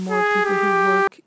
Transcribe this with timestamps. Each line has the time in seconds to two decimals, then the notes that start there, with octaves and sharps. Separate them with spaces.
0.10 G#4
0.45 G4